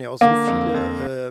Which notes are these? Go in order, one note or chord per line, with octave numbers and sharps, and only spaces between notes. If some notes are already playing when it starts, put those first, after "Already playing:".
D3 A#3
F2
F2